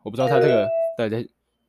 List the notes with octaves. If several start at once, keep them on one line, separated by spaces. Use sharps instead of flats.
F5
A#4
F#4
D#5
E5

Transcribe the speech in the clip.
我不知道他这个到底在